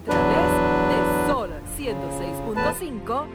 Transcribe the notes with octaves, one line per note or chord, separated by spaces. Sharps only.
E2 F#3 D4 B4
C#3
E2 A2 B4 A5